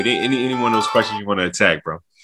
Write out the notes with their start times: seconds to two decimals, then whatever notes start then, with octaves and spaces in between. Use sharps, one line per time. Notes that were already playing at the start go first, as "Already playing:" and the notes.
Already playing: G5
0.22 D4
0.53 A4
0.73 E6
0.81 A4 D6
0.88 C#6
0.95 B5
1.02 A5